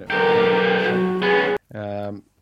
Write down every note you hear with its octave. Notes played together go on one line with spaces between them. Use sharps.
B1 G4 A#4
F#3 F#4
B3 C#4 G#4